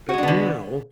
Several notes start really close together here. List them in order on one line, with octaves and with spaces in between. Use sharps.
F#4 G#3 D4 B3 D3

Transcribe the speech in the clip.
but now